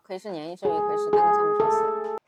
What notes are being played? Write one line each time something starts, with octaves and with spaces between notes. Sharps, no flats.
G#4
G#4
A4